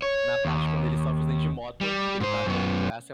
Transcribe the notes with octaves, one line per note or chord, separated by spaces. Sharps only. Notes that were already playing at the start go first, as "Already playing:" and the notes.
C#5
D#2
G3
G#2 C5
F#2 B3